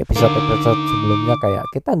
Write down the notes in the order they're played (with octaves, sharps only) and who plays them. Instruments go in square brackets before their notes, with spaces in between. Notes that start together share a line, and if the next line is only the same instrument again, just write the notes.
[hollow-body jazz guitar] D3 A#4 [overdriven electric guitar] D#4 F5 [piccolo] D6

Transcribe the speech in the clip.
episode-episode sebelumnya kayak kita